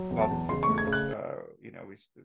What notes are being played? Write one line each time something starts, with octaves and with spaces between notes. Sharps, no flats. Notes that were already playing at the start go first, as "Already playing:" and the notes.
Already playing: F#3
E2
A5
E2
C#3 C6
A3 C#6
G#6
C#3
F#6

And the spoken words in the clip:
about the future, which uh, you know, is